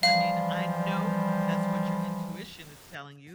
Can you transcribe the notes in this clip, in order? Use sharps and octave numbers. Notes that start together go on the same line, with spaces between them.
E3 F3 G3 F5